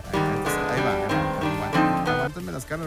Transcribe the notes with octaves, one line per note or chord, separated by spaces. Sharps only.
G#2 D#3 G3
F2 D3 G#3 B3 D4
B2 G3 D4
G2 D#3 G#3 C4
D#3 G3 D4
D3 F3 C4 D#4
D#3 B3